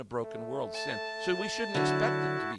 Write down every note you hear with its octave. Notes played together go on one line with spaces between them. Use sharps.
A3
A5
D3 F#3 E4 F#4